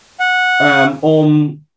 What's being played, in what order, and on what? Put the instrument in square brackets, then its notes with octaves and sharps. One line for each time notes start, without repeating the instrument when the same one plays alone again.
[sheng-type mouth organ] F#5